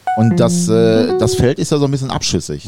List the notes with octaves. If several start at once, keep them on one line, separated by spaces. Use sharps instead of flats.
F#5
F3
B3
F#4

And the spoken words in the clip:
Und das, äh, das Feld ist ja so ein bisschen abschüssig.